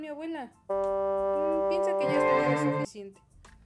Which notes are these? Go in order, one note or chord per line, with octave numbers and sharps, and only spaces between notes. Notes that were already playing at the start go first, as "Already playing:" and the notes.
G3
D3 C5